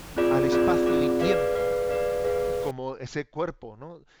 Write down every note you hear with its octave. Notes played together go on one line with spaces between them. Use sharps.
C4 F4 G#4 D5
C4 F4 G#4 D5
C4 F4 G#4 D5
G#4 B4 D5 F5
G#4 B4 D5 F5
G#4 B4 D5 F5
G#4 B4 D5 F5